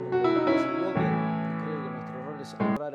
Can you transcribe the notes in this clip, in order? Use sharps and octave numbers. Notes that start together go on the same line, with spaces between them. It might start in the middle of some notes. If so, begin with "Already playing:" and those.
Already playing: C3 F#3 A3
F#4
E4
D#4
C#4 E4
A2 E3 A3
A2 G#3